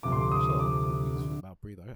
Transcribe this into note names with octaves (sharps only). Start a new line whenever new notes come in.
D2 C3 F3 D6
C6
D6
D#6
D6
D3